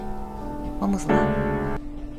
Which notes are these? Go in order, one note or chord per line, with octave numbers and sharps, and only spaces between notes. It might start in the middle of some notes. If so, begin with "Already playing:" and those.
Already playing: C#2 F#4 A4
D2 C#3 G#3 D4 F#4 A4